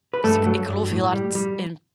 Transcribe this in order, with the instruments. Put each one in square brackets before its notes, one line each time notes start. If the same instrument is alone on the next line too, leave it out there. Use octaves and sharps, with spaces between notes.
[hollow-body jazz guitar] B4
G2 A3 A4
F#3
G2
A2
G3
G3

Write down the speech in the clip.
dus ik, ik geloof heel hard in